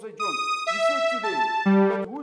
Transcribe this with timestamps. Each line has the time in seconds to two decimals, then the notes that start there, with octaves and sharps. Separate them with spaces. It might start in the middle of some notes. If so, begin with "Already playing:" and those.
0.20 D#6
0.67 E5
1.23 A5
1.65 G3